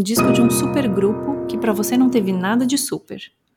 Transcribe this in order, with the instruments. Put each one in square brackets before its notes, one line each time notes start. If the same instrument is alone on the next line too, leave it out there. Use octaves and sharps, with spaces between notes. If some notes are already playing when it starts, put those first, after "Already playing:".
[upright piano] F1 A#2 G3 D#5 D#6 D#7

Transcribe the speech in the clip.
disco de um super grupo que para você não teve nada de super.